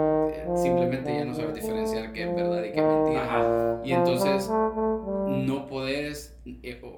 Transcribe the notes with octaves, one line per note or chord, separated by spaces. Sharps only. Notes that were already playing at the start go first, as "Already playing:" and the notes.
Already playing: D#3
F3
D3
D#3
A3
F3
D#3
A#2
F3
G3
A3
A3
G3